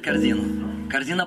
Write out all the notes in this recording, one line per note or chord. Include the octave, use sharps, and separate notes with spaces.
D#2 D#3 G#3 B4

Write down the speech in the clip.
корзину, корзина